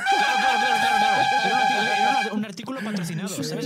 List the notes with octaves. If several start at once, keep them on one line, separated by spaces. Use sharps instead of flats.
G5 G#5